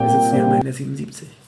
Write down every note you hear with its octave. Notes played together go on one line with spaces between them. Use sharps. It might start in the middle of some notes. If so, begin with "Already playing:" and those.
Already playing: A#2 G3 C4 G5
A#2 G3 C4